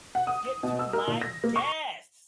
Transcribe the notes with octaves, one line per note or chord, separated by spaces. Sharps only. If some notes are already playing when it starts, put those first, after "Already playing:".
F#5
D#6
B2
E6
A#4
A#2
A#6
A#3
C#6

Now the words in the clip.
let's get to my guest.